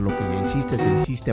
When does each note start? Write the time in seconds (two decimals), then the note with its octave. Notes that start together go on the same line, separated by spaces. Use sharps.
0.09 B3 G4
0.44 B3
0.79 D#3 F#4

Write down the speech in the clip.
lo que ya hiciste, si hiciste